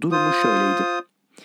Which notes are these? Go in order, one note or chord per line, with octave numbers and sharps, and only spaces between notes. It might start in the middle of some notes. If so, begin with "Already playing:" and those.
F4 C5 D#6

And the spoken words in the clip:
durumu şöyleydi